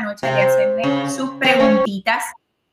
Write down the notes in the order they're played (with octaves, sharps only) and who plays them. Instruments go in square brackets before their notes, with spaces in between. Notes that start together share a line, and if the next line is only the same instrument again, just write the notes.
[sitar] C3
C#3
C4
C#4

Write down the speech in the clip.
noche de hacerme sus preguntitas